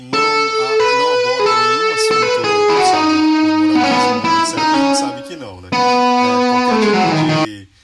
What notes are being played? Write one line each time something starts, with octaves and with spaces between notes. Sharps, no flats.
A4
B4
G#4
A4
A4
B4
G#4
E4
F#4
D#4
B3
C#4
B3
E4
D#4
C#4
B3
A3
G#3
F#3
E3
D#3
D#3